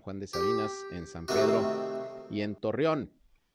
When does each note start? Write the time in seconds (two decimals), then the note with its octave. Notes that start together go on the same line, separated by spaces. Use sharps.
0.33 G4
1.28 C3 D#3 A3 C4 F#4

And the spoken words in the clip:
Juan de Sabinas, en San Pedro y en Torreón.